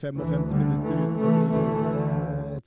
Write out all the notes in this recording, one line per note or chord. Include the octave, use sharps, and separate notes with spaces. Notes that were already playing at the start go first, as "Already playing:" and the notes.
D2 E3
D3 G3
E3 A3
E3 A3
D2 E3 A3